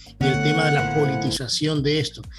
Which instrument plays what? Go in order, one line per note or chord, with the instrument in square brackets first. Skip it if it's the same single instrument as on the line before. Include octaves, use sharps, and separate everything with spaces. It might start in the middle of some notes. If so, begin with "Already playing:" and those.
[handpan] D3 B3 [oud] A3 C#4 [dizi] F#5
[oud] A2 F3 A#3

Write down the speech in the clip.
y el tema de la politización de esto.